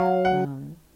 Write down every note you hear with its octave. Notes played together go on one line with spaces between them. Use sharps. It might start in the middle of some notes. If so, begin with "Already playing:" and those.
Already playing: F#3 F5
F#5